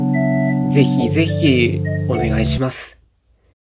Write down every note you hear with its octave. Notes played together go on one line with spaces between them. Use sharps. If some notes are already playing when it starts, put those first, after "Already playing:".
Already playing: C#3 F#3 B3 D4
E5
G2 D3 F3
D5
D#5
D2 C#3 E3 A3 F#5